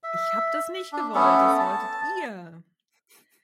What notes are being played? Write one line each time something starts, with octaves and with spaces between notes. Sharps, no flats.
E5
D4
A3 B3 C#4 A4
A5